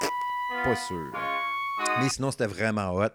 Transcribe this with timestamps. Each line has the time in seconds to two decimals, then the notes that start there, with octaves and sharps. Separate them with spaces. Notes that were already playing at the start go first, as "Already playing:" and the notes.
Already playing: B5
0.49 B3 F4
1.13 G#3 C#4 F4 C#6
1.77 G#3 D#4 F#4 D#6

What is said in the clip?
Pas sûr. Mais sinon, c'était vraiment hot.